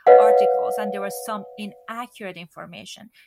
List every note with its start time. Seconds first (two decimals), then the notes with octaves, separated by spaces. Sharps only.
0.07 B4 C#5 D#5 F5 F#5